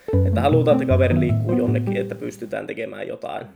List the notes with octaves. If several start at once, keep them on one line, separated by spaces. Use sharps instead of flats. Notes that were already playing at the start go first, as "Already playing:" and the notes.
A4
F#2 B4
E3 A3
B2
A3 C4
F#2 C5
D#5
D#3 F#3 B3
E5
A2 E5
F#3 B3 C5
A2 F#4
G3 G4